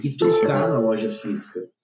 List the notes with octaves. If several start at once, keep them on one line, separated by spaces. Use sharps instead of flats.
A4
A4
C#5